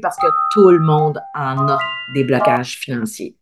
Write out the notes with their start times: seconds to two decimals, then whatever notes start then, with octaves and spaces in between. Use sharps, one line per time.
0.18 G5 D#6 E6
0.99 G5
1.57 E5 C6 D#6
1.78 F6 B6 F7
2.39 D#5 E5 G#5 C6 D6 F6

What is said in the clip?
Parce que tout le monde en a des blocages financiers.